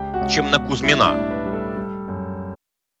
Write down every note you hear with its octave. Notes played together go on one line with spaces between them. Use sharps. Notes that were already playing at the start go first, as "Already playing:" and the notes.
Already playing: C#2 G4 G5
F#4 F#5
C#2
F#4 F#5
B2
G3 E4 E5
D4 D5
A2
B4
G3
A4
G3
F#2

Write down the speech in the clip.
чем на Кузьмина.